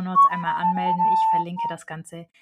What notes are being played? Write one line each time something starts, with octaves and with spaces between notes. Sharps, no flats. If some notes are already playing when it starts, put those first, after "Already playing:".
C#6
B5
A#5
A5
G#5
A5
A5
A#5